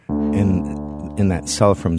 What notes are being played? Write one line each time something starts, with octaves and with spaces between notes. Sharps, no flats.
D2 D3 A3